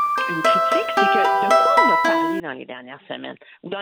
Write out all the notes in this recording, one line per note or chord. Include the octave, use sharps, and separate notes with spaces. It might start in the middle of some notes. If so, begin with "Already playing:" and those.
Already playing: D6
C5
E5
E5
G4
B4
E5
B5
E4